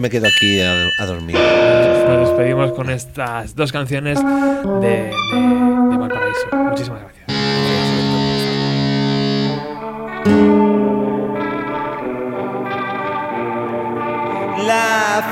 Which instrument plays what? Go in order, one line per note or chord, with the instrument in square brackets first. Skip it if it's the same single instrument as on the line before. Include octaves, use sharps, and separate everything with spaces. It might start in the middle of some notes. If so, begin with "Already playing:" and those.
[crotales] A6 E7 F#7
[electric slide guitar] F4 B4 D5 D#5
[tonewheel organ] C#4
G3
D6
B3
B4
C#4
[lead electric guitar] C#3 G#3
[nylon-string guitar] G#3 D4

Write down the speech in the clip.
me quedo aquí a, a dormir. Nos, despedimos con estas dos canciones de, de, de Valparaíso. Muchísimas gracias. Gracias, Roberto. Hasta ahora. La